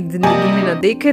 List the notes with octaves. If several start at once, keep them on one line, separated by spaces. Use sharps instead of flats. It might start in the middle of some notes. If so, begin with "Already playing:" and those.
C3 G3 A#3 D#5 G#5 A5